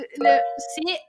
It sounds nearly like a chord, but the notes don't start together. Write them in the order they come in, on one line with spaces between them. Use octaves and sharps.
A#4 F5 C#5